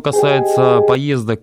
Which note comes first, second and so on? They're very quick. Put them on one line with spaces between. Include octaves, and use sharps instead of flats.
G#4 C5 G4 D#5